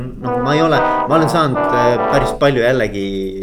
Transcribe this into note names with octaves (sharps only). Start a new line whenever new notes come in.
C2 B3
C3 D#3 B3 D#4 B4
B1 A#2
F#2 E3 D4
A2 C#3 G3 A3 B3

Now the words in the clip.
noh, ma ei ole, ma olen saanud äh, päris palju jällegi